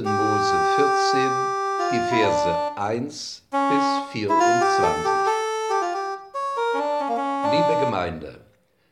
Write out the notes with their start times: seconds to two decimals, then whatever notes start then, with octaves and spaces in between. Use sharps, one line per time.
0.05 G4
1.79 F4
2.11 E4
2.23 D4
3.53 C#4
4.29 E4
4.40 F4
4.61 G4
4.83 A4
5.05 G4
5.26 A4
5.70 G4
5.81 F4
5.94 G4
6.34 C#5
6.57 A#4
6.74 C#4
6.78 D4
7.00 C#4
7.09 A#3
7.17 C#4
7.43 D4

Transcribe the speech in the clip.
Mose 14, die Verse 1 bis 24. Liebe Gemeinde,